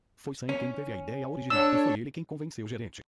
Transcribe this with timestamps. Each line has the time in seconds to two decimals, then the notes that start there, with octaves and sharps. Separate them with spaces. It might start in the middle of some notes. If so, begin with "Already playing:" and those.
0.49 C#4
1.50 D4 A4 C#5 E6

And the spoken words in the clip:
Foi Sam quem teve a ideia original e foi ele quem convenceu o gerente.